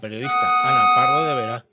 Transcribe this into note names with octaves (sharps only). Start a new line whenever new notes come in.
F#5 D#6